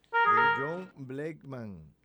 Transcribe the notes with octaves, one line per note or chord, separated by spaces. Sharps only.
A#4
G#4
A#4